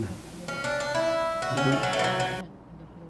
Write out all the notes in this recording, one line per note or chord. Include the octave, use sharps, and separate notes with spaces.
C#4
D4
D4
E4
F#4
C#4
A3
F#3
A3
E3
F#3
F#3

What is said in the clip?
نعم. نعم.